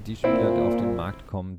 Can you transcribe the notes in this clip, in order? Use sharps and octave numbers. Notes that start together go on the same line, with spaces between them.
A#2 C4 E4